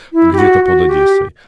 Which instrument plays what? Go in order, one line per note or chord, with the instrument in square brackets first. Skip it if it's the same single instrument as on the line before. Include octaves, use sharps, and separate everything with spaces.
[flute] E4
G4
F#4
F#4
G4